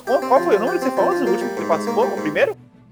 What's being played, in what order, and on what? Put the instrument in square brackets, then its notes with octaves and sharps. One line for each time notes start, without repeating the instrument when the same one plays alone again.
[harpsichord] G4
C4
F3
F3
G4
C4
F3
F3
A#3
G3
G#2
G#2
A#3
G3
G#2